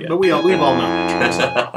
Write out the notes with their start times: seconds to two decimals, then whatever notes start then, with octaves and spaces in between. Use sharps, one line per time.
0.24 E4 G#5
0.54 F2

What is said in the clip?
Yeah. but we all we've all known that, Troy.